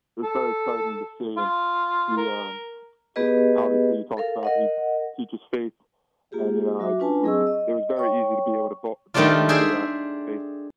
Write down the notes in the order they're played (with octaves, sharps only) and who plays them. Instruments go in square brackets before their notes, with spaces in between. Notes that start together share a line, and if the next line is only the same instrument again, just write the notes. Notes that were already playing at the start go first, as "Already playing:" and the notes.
[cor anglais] A4
F4
A#4
[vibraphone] B3 G4 G#4 B4 D#5
A4 A#4 F5
A#4 D#5 F#5
A#3 F4 G4 G#4
F#3 F#4 E5 D6
C#4 D4 F4 B4 G#5 A5
F#3 C4 G#4 D#5 C#6 E6
D#5
C#5 G5 C#6
[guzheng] D#3 G3 A3 C4 D4 F4
G#4 C5 D5 E5 G#5